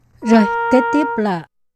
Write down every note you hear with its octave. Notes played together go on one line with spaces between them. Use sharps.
A#4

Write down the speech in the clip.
Rồi, kế tiếp là